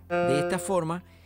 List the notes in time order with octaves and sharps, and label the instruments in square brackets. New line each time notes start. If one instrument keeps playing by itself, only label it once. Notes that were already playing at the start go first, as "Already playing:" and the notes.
[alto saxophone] F3